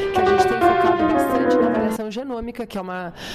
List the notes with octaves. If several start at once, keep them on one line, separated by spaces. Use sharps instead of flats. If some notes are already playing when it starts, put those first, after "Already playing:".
Already playing: G4
F#4
G4
F#4
F4
F4
D#4
C#4
C4
B3
A#3
A3